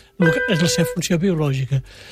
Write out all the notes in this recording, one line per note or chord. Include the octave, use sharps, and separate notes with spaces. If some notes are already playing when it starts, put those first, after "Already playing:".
B4 G6